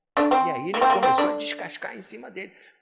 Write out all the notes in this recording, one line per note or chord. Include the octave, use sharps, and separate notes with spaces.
D3 D4
C4
A#3
C4
A#3
C4
D3 D4